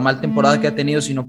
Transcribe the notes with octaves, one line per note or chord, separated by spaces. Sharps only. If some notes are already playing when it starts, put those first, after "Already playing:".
A3